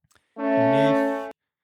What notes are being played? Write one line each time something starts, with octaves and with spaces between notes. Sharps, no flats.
A3 C#4